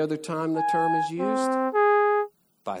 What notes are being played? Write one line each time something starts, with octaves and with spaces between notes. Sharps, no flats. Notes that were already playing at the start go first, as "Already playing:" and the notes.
G#5
C4
G#4